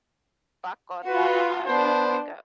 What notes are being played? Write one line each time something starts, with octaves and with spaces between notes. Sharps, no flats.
F4 F#4 B4
B3 D4 C5